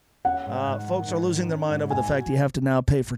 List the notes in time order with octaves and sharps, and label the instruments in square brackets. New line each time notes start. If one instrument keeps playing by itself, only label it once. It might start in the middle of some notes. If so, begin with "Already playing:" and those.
[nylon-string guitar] C#4 [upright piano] F#5
[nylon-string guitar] G#2
G#2
D#3
G#2
D#3
C#4
G#2
[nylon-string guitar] G#2 [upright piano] G#5
[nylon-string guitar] F#4